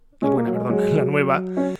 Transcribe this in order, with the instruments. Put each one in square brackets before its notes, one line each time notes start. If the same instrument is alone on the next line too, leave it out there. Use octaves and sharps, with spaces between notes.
[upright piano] G#3 [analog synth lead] C#4
[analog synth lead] A#3
[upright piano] F#3
[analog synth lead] G#3
[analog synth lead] F#3 [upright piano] G#3
[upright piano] C#4